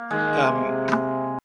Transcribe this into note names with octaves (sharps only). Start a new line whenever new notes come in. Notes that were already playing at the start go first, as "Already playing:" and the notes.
Already playing: A#3
D#3 G#3
C3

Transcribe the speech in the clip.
um,